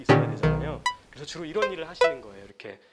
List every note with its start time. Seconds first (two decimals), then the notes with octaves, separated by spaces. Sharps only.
0.09 A#2 D3 D#3 C#4 D4 G4
0.43 B1 D#3
0.86 B5
1.62 C5
2.01 B4 E5